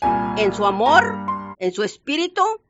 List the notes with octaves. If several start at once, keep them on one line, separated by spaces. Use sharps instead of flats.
C2 A#2 G3 G#5
G2 G3 A#3 A#5
C6